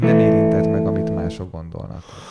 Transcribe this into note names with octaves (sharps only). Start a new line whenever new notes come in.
E3 A3